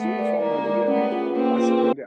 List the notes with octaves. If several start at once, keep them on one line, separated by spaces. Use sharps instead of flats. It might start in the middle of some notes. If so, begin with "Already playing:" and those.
Already playing: A3 B3
G4 A#4 D5
G#3 A#3 E4
G4 A#4 D5
A3 B3 C#4
F4 G#4 B4
A#3 C4 C#4
F4 G#4 B4